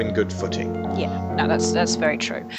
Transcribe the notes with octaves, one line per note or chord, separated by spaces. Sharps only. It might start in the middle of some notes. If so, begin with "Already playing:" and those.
Already playing: F#2 D#5
F3 A3 F5
F5
F#2 F#5
F3 A3 F#5
A#2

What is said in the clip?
in good footing. yeah. No, that's that's very true.